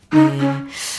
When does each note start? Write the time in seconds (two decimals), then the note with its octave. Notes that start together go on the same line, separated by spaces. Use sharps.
0.12 D#4
0.40 C#4